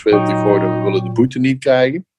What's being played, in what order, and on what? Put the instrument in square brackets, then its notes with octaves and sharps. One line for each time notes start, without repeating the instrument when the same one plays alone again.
[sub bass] A#2 [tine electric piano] F#3 G5 C#6 [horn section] D#4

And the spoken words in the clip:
veel te groot en we willen de boete niet krijgen.